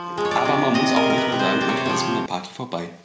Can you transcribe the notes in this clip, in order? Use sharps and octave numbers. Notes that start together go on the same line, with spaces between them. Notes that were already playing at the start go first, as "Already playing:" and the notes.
Already playing: F3
G#3
C#5
D5
C3
C3 D#5
A#4
C3
A#4
B4
C3
C5
C3 D5
C#5
C5
F3 C#5